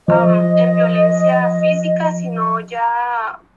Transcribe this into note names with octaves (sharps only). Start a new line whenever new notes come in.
F3 D#5